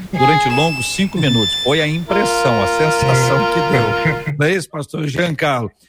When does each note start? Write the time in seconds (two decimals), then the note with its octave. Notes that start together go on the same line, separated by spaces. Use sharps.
0.16 G#4
0.53 E7
1.20 A6
2.08 F4 A#4